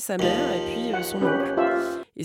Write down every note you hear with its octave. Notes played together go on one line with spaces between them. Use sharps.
D#2 F3
F#5
C#4 G4 B4
C#5
F4 G4 E5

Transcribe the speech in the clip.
sa mère et puis euh, son oncle. Et